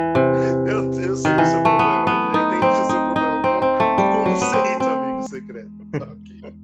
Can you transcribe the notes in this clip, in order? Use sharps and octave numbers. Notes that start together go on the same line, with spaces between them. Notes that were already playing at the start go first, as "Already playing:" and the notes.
Already playing: E3
C3
D#3
E3
A3
B3
B3
D#4
C4
D#4
D#4
C4
C4
A3
G3
F#3
B3
C4
C4